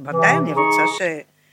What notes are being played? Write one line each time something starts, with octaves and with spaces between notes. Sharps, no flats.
C3 E3
D#4 G#4 A#5 C#6